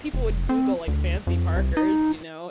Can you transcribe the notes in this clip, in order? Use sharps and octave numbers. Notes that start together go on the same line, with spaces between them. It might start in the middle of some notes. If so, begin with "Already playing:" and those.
F1
C4
D2
F2
C2
D#4